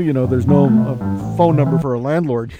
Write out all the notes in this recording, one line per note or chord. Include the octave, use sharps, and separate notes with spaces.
F#2
F#3
A3
B2
G2
A1
C3
E3